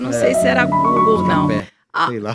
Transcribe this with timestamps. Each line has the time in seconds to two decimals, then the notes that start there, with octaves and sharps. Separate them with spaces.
0.13 D5
0.22 F#3 D#5
0.34 E5
0.41 F#1
0.47 E5
0.59 D3
0.72 B5
0.78 F#2
0.85 C#6
0.96 F#3 C#6
1.16 F#1
1.34 D3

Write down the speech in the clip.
Não É. sei se era Google, não. Buscapé, Ah, ó, Né?